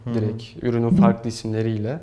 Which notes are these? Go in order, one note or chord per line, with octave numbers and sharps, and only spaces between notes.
E3 F#3 G3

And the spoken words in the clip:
Direkt ürünün farklı isimleriyle.